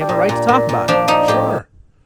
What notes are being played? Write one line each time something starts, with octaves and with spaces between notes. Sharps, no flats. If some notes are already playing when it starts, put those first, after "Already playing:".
Already playing: G3 D4
A#2
A#2
A#2
A#2
F3 D4
F3 D#4
A2 G4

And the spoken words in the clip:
have a right to talk about it. Sure.